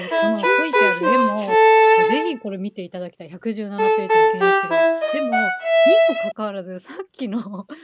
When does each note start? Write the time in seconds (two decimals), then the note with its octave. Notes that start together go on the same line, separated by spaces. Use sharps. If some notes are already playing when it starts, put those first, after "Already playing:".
0.11 E4
0.43 B4
0.73 B4
1.04 C5
1.49 A4
3.79 A4
4.10 A4
4.41 G4
4.71 E4
5.02 D#5
5.32 F#5
5.64 E5